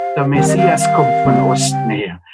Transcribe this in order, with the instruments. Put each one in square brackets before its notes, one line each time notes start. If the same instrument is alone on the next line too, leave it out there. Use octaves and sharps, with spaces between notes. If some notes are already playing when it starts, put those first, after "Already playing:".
Already playing: [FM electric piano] G4 C5 [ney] F5
[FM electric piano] D#3 G3 C4 G4 A#4 [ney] G5
[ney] D#5
F5
F5
[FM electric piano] C#3 G3 C4 G4
[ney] F5
G5